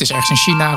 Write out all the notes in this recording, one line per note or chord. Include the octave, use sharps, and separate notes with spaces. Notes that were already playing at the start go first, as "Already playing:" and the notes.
A5 C6 G6 E7
D7
E7
A#5 D6 F6 E7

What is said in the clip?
is ergens in China